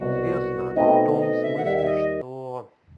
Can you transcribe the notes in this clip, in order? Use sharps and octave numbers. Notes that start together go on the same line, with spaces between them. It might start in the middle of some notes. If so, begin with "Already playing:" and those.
Already playing: C2 B2 F#3 F#4
B2 A3 C4 D#4 D#5
D#5
E5
F#5
D#2 D#3 G3 E5
E5
D#5